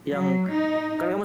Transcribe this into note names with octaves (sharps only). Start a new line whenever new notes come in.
F#3
D#4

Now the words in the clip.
Yang kan kamu